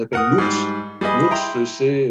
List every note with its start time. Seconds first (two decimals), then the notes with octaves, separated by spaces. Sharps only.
0.13 A#4 F#5 D#6
0.38 G#2 G3
1.01 G3 G#4 B4 D#5
1.31 E4 G5 A#5 C6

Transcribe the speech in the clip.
appelle l'ours. L'ours, c'est